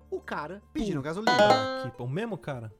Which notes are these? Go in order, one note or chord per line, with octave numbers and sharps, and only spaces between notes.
B3
G#3
C4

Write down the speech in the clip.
O cara pedindo gasolina. Tá aqui, o mesmo cara.